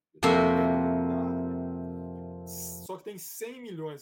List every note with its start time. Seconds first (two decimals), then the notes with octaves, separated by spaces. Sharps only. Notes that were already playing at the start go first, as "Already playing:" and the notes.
0.23 F2 C3 A#3 F#4 E5